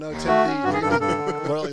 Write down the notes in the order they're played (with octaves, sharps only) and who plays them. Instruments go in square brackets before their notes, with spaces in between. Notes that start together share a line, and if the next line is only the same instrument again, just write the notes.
[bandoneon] D#2
A3 F#4
C#4
G2 F#4
G#4
G2 A4
A#4
G2 A4
D3
D#3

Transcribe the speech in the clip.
know Timothy, you're going to really